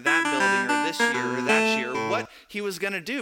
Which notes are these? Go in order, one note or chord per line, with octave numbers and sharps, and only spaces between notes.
E4
D4
G3
D4
A#3
B2
A3
A2